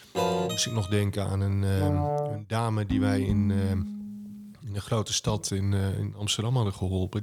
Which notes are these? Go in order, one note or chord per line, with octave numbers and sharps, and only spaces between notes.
F#2 F3 B4 A5
D#5
D3
C4
G#3
E3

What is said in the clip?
Dan moest ik nog denken aan een, eh, een dame die wij in, in de grote stad in, in Amsterdam hadden geholpen.